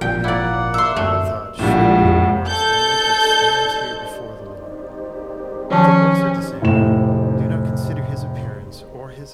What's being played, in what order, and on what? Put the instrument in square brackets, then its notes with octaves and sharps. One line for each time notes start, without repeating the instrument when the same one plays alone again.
[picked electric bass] G#1 A#2 F3 [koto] G5
[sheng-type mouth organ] A#3 F#5 [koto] E4 D5
[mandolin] E5 C6
[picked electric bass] D1 F#2 [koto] A3
[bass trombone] A#1 [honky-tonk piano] A2 G3 [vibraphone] G#3 F5 F#5
[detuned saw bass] F2
[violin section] A4 G6
[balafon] D#3 F3 A5 [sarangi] C#4
[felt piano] F1 A2 E7